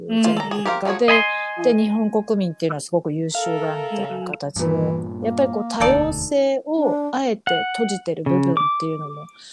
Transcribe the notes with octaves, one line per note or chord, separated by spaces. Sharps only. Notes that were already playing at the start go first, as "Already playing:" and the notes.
F4 C5
A4 A#5
G#4
G4 A#4 C5 F5
F3 F#3 F#4 G#4 C#5
D#5 G#5 B5 C6
A4 A#4 E5 F5
G2 A#2 E3
A#3
E1 D2 D#4 A4 D5
D4
F#5
C#3
D6